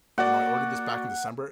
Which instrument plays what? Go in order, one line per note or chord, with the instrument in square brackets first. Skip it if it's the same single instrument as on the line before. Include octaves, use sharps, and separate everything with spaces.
[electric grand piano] A#3 F#4 D5 [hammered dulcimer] F#5